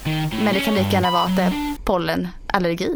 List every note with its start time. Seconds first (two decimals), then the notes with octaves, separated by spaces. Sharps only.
0.07 D#3
0.33 A2
0.53 C#4
0.77 G2
1.04 B5
1.28 F#3
1.51 D4